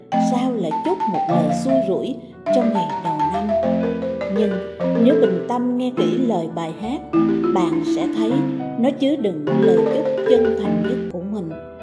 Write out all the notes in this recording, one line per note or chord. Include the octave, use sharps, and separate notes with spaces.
F3 A3 C4 G5
A5
A#5
A5
G5
D3 F3 A#3 D4 F5
F5
E5
G3 D4 E5
D5
A5
A#5
A5
A5
F5
E5
F3 A3 C4 C5
A#4
C5
D5
A#4
G4
F3 C4 C5
A#4
A4
G4
E3 A3 D4 F4
E3 A3 C4 E4
G4
F4
E4
D4
E4
D4
E4
D3 G3 C4
D3 A3 C4 G4
A4
A#4
D5
C5
C5
G4
A4
G4
F3 A3 D4
G4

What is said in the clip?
sao lại chúc một lời xui rủi trong ngày đầu năm. Nhưng nếu bình tâm nghe kỹ lời bài hát, bạn sẽ thấy nó chứa đựng lời chúc chân thành nhất của mình.